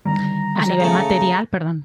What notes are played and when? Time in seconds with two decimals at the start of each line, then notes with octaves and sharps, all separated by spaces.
0.05 D3 D#3 G3 A#5
0.80 C#3 A3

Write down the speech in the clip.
A nivel material, perdón.